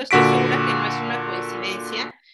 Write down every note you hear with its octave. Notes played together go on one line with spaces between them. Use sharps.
A#2 D3 F#4 B6 D7